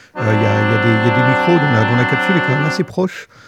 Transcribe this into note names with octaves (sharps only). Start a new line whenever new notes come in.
F#3 C4 D4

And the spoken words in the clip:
Euh, Il y, a, y a y a des micros dont la, dont la capsule est quand même assez proche